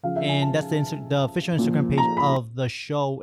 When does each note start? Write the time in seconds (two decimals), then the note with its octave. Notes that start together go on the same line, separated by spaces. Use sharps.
0.03 C#3 F3 F5
0.16 E5
0.29 G#5
0.42 A5
1.59 A#2 F3
1.98 A#5
2.17 B5